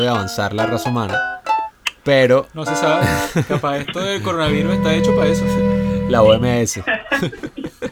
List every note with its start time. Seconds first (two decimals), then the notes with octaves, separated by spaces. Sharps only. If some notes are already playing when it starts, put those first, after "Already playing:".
0.14 A#3
0.58 E4 G#4 F5
0.85 G#5
1.09 C3 C5 F#5
1.46 E5 A5
2.66 D4 B4 F5
4.46 E1 F3 G3 B4